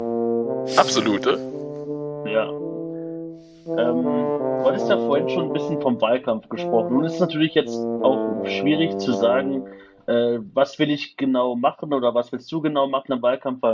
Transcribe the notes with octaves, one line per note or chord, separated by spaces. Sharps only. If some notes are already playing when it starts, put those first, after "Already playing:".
Already playing: A#2
C3
C3
D3
D3
E3
E3
D3
C3
A#2
C3
D3
F3
E3
A#2
A2
G2
G2
G2